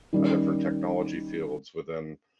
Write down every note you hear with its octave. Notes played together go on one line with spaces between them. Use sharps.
D#3 G3 C#4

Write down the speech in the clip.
uh, different technology fields, within